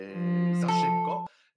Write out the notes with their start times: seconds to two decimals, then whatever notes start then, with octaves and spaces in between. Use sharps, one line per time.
0.12 F3
0.68 A4